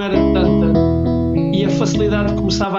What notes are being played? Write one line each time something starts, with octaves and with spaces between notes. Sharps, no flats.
C#2 C#3 G#3 E4
C#2 C#3 G#3 E4
E2 B2 B3 E4
E2 B2 B3 E4
C#3 E3 C#4
C#3 E3 C#4
C#2 B2 G#3 E4
C#2 B2 G#3 E4